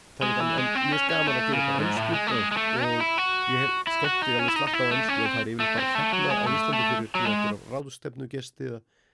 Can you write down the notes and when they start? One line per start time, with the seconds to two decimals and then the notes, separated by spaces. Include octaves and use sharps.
0.22 G#3
0.40 E3
0.58 G#3
0.75 C4
0.92 C#4
1.10 C#4
1.27 A3
1.53 C#3
1.78 G#2
1.96 A2
2.13 G#3
2.27 A3
2.31 G#3
2.51 G#3
2.57 A3
2.83 D#4
3.00 E4
3.18 F#4
3.87 E4
4.04 F#4
4.22 D#4
4.39 C#4
4.48 E4
4.56 D#4
4.67 D#4
4.73 E4
4.91 A3
5.09 C#4
5.26 C4
5.60 A3
5.78 C4
5.95 A3
6.13 F#3
6.30 G#3
6.47 A3
6.73 A3
7.15 F#3
7.25 G#3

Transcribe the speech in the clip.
taka þetta alveg, en mér er gaman að gera þetta á ennsku já, og ég skemmti alveg slatt á ennsku en það er yfirleitt bara hérna á Íslandi fyrir svona einhverja ráðstefnu gesti eða